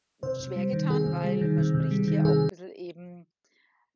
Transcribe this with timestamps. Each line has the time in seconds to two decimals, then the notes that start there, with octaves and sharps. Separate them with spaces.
0.23 C3 C5
0.40 C3
0.56 G3
0.73 D#3
0.90 C3 G#4
1.06 C3
1.24 G3
1.41 D#3
1.58 C3
1.74 C3
1.91 G3
2.08 D#3
2.25 C3 G#4